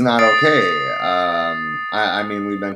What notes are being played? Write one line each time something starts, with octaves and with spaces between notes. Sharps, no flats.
D#6 A6 C7 D7